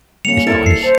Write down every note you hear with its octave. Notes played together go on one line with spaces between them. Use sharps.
G3 A#3 C#4 C#7 F7
E4 A4 A#4 C5 D5
C7
C5 E5 A5